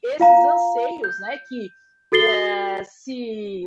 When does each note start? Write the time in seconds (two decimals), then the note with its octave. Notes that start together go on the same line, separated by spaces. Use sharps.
0.20 F4 F5 A#5
1.04 G6
2.12 F#4 A4 A6 C7 G7